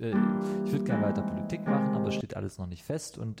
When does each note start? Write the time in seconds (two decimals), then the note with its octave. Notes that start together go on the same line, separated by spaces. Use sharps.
0.12 E3 G3 A#3 D4 F4
0.89 E3 G#3 C4 D#4
1.66 C3 D#3 G#3 C4